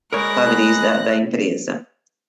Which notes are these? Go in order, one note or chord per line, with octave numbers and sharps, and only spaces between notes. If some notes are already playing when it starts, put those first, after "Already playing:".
G#3 G#4 A#4 C#5 B5 F#6 A#6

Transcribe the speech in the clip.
Fabris, da, da empresa.